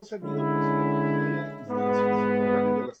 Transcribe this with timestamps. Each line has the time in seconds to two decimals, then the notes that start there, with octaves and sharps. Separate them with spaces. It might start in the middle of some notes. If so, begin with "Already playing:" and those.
0.22 D3 G#3 C#4 E4
1.65 G#2 G#3 B3